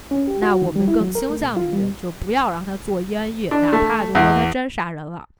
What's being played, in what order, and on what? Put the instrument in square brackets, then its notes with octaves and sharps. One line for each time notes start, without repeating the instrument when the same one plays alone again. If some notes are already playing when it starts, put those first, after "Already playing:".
[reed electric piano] C#4
G4
F#4
D#3
G3
E4
F#3
A#4
A3
A#2
F4
G3
[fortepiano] D4
A3
E2